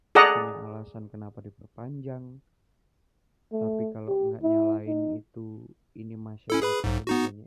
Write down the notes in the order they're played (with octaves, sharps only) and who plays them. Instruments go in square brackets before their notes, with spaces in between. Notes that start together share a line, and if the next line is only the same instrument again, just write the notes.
[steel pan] G#4 A4 D5 D#5 F#5 A#5
[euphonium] A3
G4
E4
D#4
[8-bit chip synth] C#4 E4 A4
G#4 B4 B5
B1 G#2
B3 D#4 F#4